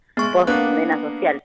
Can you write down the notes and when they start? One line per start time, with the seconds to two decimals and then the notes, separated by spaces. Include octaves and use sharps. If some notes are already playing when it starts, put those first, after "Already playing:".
0.17 G#3 B3 C#6 A6
0.47 A#3 B3 D4 F#6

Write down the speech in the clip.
post condena social.